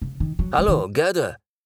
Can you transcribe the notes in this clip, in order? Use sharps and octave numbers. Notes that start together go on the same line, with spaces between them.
C#3
D#3
F#3
G#3
D#3